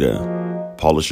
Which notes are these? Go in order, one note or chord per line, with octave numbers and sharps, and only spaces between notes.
F3 A#3 F#4 G#4 D#5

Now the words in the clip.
to polish